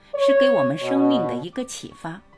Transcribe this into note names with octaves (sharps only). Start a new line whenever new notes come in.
C#5
B2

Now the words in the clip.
是给我们生命的一个启发。